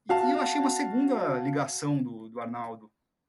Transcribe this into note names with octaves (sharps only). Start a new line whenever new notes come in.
F#4 F5 A5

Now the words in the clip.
E, e eu achei uma segunda ligação do, do Arnaldo